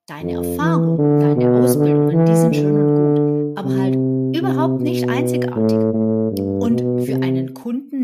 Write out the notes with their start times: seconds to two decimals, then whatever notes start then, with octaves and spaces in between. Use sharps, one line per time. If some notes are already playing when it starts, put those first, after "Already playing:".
0.21 F2
0.60 E3
0.98 D3
1.36 B2
1.74 D3
2.12 E3
2.51 D3
3.64 C3
4.42 C3
4.79 B2
5.56 A2
5.93 A2
6.31 G2
6.69 B2
7.08 C3